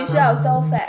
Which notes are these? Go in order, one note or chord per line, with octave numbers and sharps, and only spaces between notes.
D3
D#3
D3
D3
D#3